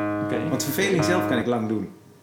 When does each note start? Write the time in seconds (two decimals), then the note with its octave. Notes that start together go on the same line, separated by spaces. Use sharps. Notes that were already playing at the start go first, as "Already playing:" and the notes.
Already playing: G#2
0.99 G#2